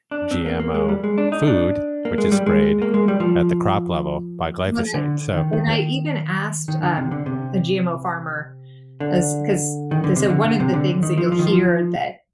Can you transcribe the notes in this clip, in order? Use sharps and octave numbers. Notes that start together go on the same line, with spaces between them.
D4
C4
A#3
A#3
G#3
G3
G#3
D4
D#4
D4
A#3
G#3
G3
G#3
A#3
G#3
G3
F3
D3
D#3
D#3
D#3
D3
C3
D3
C3
D3
D#3
D3
C3
D3
D3
C3
D3
D#3
F3
F3
D#3
F3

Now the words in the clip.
GMO food, which is sprayed at the crop level by glyphosate. so, and yeah. I even asked um, a GMO farmer, as because so one of the things that you'll hear that